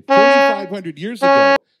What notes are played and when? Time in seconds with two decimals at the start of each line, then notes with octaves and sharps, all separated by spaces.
0.11 C#4
1.23 C#4